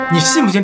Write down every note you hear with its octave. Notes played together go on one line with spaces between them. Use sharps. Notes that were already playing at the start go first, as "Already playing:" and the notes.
Already playing: C4